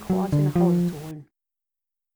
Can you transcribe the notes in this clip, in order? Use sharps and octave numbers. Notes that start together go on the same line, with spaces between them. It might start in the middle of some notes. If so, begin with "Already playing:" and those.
F#3
D3
F3